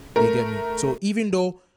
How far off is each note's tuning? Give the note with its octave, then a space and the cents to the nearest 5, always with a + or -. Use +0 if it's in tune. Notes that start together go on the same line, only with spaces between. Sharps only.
A3 +0 A#4 +0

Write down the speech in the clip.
You get me? So even though